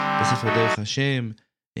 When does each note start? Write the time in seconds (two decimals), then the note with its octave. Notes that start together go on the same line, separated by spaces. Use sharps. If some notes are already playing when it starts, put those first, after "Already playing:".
Already playing: D3 G3 C4 G4
0.45 F#3 A3 D#4 F#4 A4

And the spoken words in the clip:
בספר דרך השם,